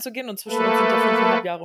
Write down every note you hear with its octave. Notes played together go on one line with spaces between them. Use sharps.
A3 A#3 A4 B4